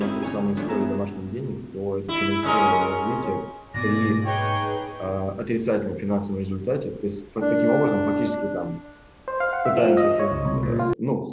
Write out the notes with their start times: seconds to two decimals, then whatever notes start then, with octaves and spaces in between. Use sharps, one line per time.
0.01 C4 C#4 D#4 E4 G4
0.23 G2 C#3 C#4 C#5 G#5
0.57 F3 G3 A3 B3 C#4 D4
0.69 B3 C#4 E5 A#5
2.09 E4
2.43 G#3 C#4 A#4
3.74 G#2 B2 A#3 D5 G#5 A#6
4.25 D#4 G#4 B4 C#5 G5
7.41 D4
9.28 C5
9.40 F5
9.53 F#5
9.65 E5
9.77 F3
9.97 D#5
10.20 C#5
10.32 C#2
10.45 C2
10.63 A#2
10.79 F4